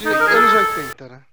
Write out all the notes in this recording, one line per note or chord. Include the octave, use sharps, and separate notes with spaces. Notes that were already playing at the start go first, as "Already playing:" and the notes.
D#4
D#5
A#4
G#4
A4